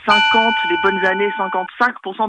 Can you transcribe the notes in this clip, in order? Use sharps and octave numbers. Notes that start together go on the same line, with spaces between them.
A5 F#6 D7 F#7